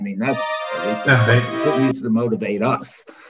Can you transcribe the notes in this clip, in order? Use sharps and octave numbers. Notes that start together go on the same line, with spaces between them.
D#5 A#5 D6 A6
C5 F5
D#5 C#6 G#6
E4 G4 D#5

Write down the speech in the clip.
i mean that's at least that's what I, continues to motivate us